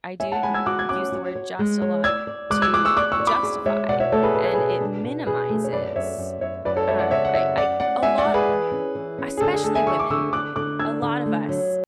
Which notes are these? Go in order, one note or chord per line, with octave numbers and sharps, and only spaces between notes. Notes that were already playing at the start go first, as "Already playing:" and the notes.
C#5 E5 G#5
F#5 A5
G#3 G#5 B5
E6 G#6
F#4 D6 F#6
G#6
C#4 D6 F#6
F#4
C#5
G#3
C#5
D5 E6 G#6
D5
G#3 D6 F#6
E6 G#6
G#4 D6 F#6
C#6 E6
D5 D6 F#6
C#6 E6
D5
B5 D6
G#4
G#3 C#5 E5
B2 D5 F#5
C#5 E5
A3 A4 C#5
G#4 B4
B2 B4
C#5
B2 G#4 B4
D4
B2
B2 G#4 B4
A3
C#5
F#2 B4 D5
F#2 C#5 E5
F#2
F#2 C#5 E5
F#2 B4 D5
A4 C#5
G#3 C#5 E5
D5 F#5
C#3 C#5 E5
F#5
F#2 C#5 E5
C#4 D5 F#5
C#4 D5 F#5
G#3 E5 G#5
D5 F#5
G#3
G#4 B4
E3
C#4
E3
C#4
G#4
D3 A4
G#4
A3 A4
E5 G#5
A3 C#6 E6
D6
D3 C#6 E6
D3 D6 F#6
D3 D6 F#6
D4 E6 G#6
D3
A3
F#3